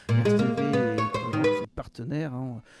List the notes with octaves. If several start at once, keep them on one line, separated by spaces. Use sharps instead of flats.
A#2
G#3
A#3
A#3
B3
C#5
C5
D#3
B4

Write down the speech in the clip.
RCV et Cradle Rock sont partenaires hein,